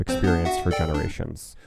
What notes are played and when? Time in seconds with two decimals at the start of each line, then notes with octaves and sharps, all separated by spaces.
0.08 A1 C4 C5
0.24 B3 D4
0.45 F#4 E5 F#5
0.71 A4 D5 G5
0.94 D4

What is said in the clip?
experienced for generations.